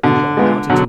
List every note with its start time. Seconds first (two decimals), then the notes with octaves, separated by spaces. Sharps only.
0.03 B2 D3
0.37 G#3 B3 F4
0.69 B2 D3 F#3